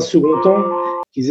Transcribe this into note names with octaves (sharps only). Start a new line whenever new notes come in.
C6
F4 C5 A#5 D6
A#5 D6
A5 C6